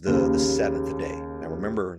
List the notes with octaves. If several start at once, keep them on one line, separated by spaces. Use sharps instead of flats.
D#2 C#3